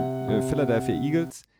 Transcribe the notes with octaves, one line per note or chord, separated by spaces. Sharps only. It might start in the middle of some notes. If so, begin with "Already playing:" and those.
Already playing: C3 F#5
C3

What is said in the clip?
äh, Philadelphia Eagles,